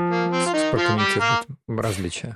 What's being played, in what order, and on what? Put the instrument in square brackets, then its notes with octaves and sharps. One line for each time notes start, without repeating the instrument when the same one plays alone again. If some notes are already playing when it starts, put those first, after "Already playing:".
Already playing: [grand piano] F3
[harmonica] A#3
C4
F4
D#3 D#4
F3 F4
G3 G4
A#3 A#4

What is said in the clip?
прокомментировать различия?